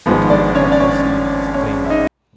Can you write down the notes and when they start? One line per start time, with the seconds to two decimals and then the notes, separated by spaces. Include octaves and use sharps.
0.06 G#1 G#2 F3 G#3 B3
0.30 D4 D5
0.55 C#4 C#5
0.72 D5
0.80 C#4 C#5
1.54 C#4 C#5
1.86 E5
1.90 D#4 D#5